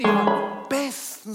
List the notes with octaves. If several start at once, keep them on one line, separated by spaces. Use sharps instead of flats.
G#3
B5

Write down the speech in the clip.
Ihrer besten